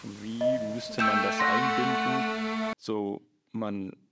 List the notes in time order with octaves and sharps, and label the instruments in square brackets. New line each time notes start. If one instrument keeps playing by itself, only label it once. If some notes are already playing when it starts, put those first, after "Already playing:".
[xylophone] D#5
[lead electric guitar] A3 [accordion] G5 [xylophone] E6 G6 E7
[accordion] F#5 [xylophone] C6 A#6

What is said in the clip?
Wie müsste man das einbinden? So, man,